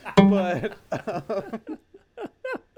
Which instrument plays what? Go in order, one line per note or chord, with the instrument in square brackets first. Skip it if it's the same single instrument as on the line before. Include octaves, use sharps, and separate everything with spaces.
[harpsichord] G3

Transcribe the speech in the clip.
but. Um,